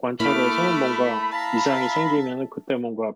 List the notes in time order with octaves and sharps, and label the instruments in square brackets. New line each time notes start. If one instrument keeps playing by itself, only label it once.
[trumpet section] A3 [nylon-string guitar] A#3 E4 [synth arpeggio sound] B5 [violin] D6 F6
[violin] E5 A5 [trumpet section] F5 A#5